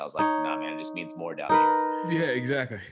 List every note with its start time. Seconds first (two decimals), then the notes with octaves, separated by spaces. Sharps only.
0.19 D#4 C#5
1.49 D#4 A#4 B4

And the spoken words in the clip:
I was like, "Nah, man, it just means more down here." Yeah, exactly,